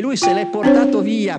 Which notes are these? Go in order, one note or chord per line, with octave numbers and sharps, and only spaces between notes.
F4 G5
C4 D4 C5 C#5